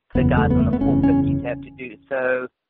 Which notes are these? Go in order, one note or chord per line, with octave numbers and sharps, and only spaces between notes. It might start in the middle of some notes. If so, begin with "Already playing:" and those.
F#1 E2 C#3 B3
A3
B3
A3
B3
F#1 E2 C#3 C#4
C#4